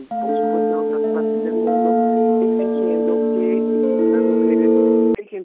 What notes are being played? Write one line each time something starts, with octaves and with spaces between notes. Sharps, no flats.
A3 F5
D4 A4
A3
D4 A4
A3
D4 A4
A3 E5
D4 A4
A#3
F4 A4
A#3 F5
F4 A4
A#3
F4 A4
A#3
F4 A4
A#3 D5
D4 A4
A#3
D4 A4
A#3
D4 A4
A#3
D4 A4
A#3 C5
E4 A4
A#3 A#4
E4 A4 C5
A#3
E4 A4
A#3 A#4
E4 A4